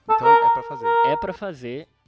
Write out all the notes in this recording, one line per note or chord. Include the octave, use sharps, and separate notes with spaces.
A4
A#4
A#4